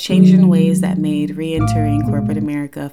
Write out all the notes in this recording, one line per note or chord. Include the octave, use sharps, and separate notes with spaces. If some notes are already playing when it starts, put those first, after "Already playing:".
D#3 F#3 G#3
A#1 A2 F5 D6
B2 G#3